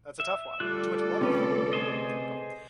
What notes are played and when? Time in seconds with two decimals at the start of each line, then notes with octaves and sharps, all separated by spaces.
0.20 E5
0.60 D2 G3 F4 A4 D5 F#6
1.21 C3 C#4 B4
1.73 G#4 C5 D#5